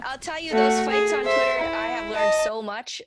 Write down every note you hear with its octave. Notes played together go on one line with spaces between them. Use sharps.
A3 F#4
G#4
C5 E5
E4
D#5 A5